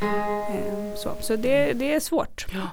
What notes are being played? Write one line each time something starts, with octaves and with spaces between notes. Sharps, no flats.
G#3 G#4